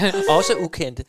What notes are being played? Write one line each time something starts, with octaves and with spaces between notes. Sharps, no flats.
G4
A#4
C#5